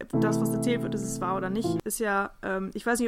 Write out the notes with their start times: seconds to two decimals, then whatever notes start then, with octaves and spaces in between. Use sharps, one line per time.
0.13 C3 E3 A3 E4
1.64 A2 E3 F4